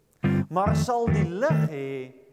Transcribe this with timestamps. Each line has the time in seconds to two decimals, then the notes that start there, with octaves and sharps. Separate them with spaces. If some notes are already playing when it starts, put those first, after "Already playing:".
0.24 G2 D3 G3 C4 F4
0.66 F2 D#3 A3
1.07 F2 D#3 A3
1.50 D#3 A3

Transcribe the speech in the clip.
maar sal die lig hê